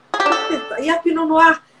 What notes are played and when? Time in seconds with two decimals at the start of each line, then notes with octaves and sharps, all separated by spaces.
0.14 G#4
0.20 G4
0.26 D4
0.32 A4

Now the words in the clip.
Que espetáculo. E a Pinot Noir,